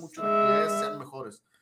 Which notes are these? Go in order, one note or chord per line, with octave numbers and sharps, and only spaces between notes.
G#3 E5